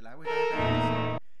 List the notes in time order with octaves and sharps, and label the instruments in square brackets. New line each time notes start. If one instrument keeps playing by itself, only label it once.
[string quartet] A4 A#4
E2 A#2 A3 D#4